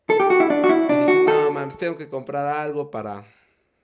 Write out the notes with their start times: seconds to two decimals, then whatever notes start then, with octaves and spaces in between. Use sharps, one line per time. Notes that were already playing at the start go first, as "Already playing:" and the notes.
0.10 A4
0.20 G4
0.30 F#4
0.40 E4
0.50 D4
0.64 F#4
0.69 E4
0.89 D4
1.08 F#4
1.28 A4